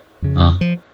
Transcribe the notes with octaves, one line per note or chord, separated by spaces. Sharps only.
F2 C#3
F3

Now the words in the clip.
啊，